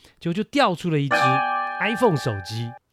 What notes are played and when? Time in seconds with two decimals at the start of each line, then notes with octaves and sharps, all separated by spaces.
1.11 D5 G5 G#5